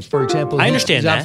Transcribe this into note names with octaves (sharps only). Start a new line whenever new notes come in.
A4
G4
G2 D3 A3 D4 F4
D5
C5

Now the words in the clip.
For example, I understand he's that.